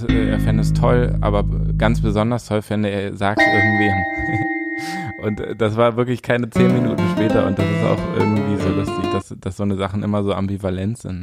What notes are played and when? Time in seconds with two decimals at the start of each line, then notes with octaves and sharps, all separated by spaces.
0.09 G#1 D#3 C4
3.37 D#4 E4 G5 A#6 C7
6.55 F#3
6.69 D2
6.98 F3
7.17 D#4
7.29 C4
7.59 E3
7.98 F3
8.20 A4
8.36 C#3
8.60 D3
8.87 F4
9.04 F4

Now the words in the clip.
äh, er fände es toll, aber ganz besonders toll fände er, sag's irgendwem. Und äh, das war wirklich keine zehn Minuten später und das ist auch irgendwie ja. so lustig, dass, dass so eine Sachen immer so ambivalent sind.